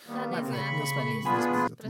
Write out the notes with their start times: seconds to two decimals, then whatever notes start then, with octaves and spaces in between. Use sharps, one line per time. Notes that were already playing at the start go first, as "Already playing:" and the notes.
0.07 D#3 G3 A#3 B3
0.33 C#3 C4
0.52 B5 C#6
1.25 B3 D4 F4 G#4 G#5 B5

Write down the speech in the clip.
Da, ne Ma znam ja to nismo mi, nismo mi za to.